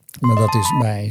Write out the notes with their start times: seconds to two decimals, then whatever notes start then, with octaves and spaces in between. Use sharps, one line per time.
0.24 C6
0.37 D#5
0.48 A5
0.65 B5